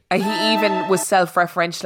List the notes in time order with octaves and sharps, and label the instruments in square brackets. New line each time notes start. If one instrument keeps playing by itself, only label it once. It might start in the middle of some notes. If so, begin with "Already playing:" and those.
[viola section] D#4 E5 A5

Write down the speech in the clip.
Uh, He even was self-referential